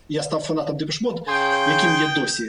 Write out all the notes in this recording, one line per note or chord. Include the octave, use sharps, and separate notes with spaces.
C#3 G#4 G5 C6 G6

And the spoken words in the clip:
Я став фанатом Depeche Mode, яким є досі.